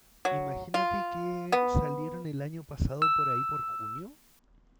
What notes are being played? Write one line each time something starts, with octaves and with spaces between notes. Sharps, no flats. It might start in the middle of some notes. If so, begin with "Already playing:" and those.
F#3
F4
B3
E6